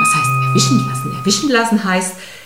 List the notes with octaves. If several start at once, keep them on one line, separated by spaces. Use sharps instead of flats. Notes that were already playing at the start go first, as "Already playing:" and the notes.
Already playing: D#6 D#7
C3